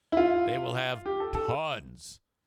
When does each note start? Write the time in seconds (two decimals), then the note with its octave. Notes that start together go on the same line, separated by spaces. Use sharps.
0.12 E4
0.17 F4
1.06 G4
1.20 A4
1.35 A4